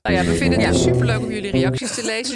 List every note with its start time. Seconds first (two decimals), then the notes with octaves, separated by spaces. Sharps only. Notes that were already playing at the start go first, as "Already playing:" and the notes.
0.08 F2
0.26 E2
0.45 F2
0.57 A2
0.69 F2
0.75 C3
0.81 B2
1.54 C3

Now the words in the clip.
Nou ja, we vinden het Ja. dus superleuk om jullie reacties te lezen.